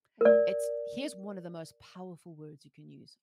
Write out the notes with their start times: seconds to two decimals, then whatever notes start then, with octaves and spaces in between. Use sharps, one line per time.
0.21 A#4 D5